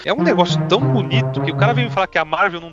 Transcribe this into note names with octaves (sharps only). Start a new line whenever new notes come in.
F3
D#3
C3
C3
C#3
C#3